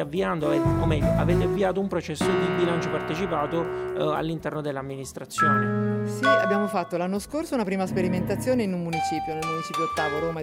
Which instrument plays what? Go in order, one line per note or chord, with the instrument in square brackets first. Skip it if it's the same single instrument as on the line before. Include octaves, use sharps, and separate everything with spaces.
[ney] E4
[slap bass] F#1 B2
[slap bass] A1 [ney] E5
[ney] F#4
[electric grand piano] B1 [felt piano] F#3
[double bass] A#2 G#3 [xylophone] E6 G#6
[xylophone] E5 C#6 F#6
[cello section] D2 A2 C#3 A3 B3 D#4
[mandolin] G5
D5
D6
G#4